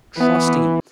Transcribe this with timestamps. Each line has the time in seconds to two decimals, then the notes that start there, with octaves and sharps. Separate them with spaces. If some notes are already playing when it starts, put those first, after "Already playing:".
0.17 E3 B3